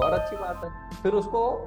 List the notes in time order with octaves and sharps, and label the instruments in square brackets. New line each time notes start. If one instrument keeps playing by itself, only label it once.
[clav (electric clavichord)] D#5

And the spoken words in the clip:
और अच्छी बात है। फिर उसको